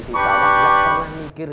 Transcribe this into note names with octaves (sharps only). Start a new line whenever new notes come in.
D4 G4 B4 B5 C#6